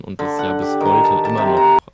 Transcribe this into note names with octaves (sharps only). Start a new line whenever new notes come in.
D3
F#5
G4
D#3
A5
A5
C3
A#5